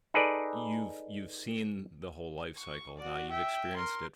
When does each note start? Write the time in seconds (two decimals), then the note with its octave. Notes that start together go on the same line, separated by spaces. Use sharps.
0.14 D#4 G#4 A4 B4 D5
2.56 C#6
2.98 F#4 D5
3.30 E5 G5
3.76 A#4 C6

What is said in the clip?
you've you've seen the whole life cycle now. You've experienced it